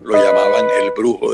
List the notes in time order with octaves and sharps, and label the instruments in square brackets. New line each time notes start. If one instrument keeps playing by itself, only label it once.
[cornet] B4 [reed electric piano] D#5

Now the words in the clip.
lo llamaban el brujo